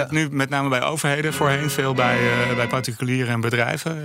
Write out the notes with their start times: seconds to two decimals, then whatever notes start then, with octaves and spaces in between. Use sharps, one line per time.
1.28 F2 C#3 G#4 F#6
1.93 D#2 F#3 C#4 B4 C5 F5